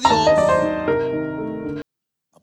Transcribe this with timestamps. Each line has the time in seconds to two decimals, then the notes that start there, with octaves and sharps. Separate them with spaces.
0.05 A#5
0.10 D#2 A5
0.27 D#5
0.36 F#3 D5
0.49 C5
0.62 D#3
0.88 C3 A#4
1.13 D#3
1.38 A3
1.65 D3